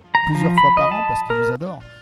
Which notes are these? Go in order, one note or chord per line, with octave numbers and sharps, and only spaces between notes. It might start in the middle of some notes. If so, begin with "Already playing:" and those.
A#5
F3
B5
D#5
A5
A#4